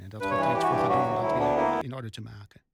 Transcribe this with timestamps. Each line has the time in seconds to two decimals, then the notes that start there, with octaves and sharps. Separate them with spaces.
0.20 G2 B4
0.31 C#5
0.38 E3 B4
0.54 E3 G4
0.63 F#4
0.72 G2 G4
0.89 F#3 F#4
1.06 D2
1.22 D2 E4
1.40 B3 D4
1.56 A#3 E4